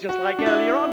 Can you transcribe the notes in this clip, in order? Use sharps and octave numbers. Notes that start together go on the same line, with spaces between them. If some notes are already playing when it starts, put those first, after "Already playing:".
F#4
D4
E4